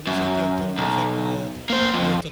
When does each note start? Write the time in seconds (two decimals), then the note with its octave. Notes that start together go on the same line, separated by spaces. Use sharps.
0.07 F#2
0.78 B1
1.70 A#3 C5
1.94 F2